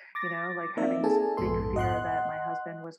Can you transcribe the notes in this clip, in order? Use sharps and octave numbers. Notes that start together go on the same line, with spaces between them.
D6 A6 A#6
A#3 C4 D#4 D5 E5
G#4 A4 G#5 A5
A#1 F2 G#2 B3 A4 C6
D#5 F#5 C6 F#6